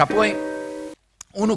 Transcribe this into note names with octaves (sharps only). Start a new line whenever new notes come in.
D#4 G4 B4 C#5